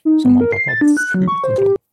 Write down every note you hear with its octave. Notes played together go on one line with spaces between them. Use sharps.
D#4
B3
A#4
C7
A6
D4
F#6
F#3
C#6
C5
G4